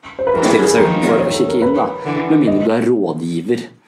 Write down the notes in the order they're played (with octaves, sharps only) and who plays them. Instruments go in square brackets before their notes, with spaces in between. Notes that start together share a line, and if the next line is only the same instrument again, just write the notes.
[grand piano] C5
B4
[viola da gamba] E3 F#3 [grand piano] A#4
[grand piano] G#4
G#4
[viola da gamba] D#3 F3 [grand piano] A#4
[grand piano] A#4
C#5
A4
A#4
B4
[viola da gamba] D3 E3
[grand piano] D#5